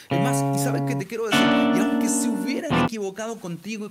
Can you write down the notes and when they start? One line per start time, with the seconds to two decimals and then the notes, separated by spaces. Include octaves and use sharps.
0.11 C#3
1.32 A#3 C#4 D4 D5 E5 F#5
2.70 E2 B2 F3 G3 D4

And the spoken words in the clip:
Es más, y sabes qué te quiero decir, y aunque se hubieran equivocado contigo y